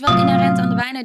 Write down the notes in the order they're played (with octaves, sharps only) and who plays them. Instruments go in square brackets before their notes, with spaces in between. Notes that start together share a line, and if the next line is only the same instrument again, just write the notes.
[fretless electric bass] A2 C3 F#3 [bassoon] F4 [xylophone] D#6